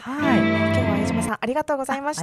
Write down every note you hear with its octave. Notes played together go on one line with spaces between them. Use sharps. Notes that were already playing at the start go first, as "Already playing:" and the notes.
G2 E3 A3 E4
F2 D3 F3 A#3